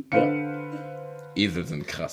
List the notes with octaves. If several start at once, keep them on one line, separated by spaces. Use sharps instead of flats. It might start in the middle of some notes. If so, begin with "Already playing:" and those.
D3 B4 C5 F5 C#7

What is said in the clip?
Ja. Esel sind krass.